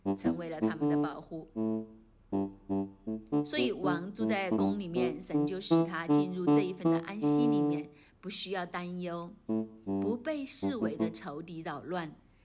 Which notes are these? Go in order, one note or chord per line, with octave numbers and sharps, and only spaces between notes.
G2
E2
A2
D3
A2
G2
G2
A2
D3
B2
D3
A2
A2
G2
B2
D3
E3
D3
D3
E3
D3
A2
G2
G2
A2
A2